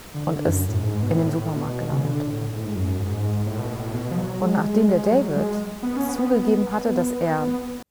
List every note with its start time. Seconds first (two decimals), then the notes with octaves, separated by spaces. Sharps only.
0.14 D3
0.45 F#2
0.69 A2
0.77 G#2
1.03 B2
1.09 A2
1.56 B2
1.92 C#3
2.04 D3
2.27 A2
2.51 G#2
2.59 A2
2.66 G#2
2.75 F#2
2.99 G#2
3.46 A2
3.59 B2
3.73 A2
3.94 B2
4.11 F3
4.17 F#3
4.41 G#3
4.64 G#3
4.88 G#3
5.11 F#3
5.36 G#3
5.83 B3
5.96 C#4
6.09 B3